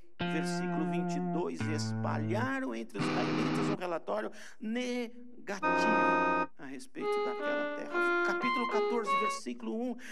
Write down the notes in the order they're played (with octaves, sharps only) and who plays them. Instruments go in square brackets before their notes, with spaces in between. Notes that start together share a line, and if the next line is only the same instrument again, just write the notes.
[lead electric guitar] F3
A2
[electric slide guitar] D#3 B3 D#4 G4 B4
[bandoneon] F#2 F3 D#4 D#6
[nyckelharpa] G#4
D4
F4
C6
G#4
C#5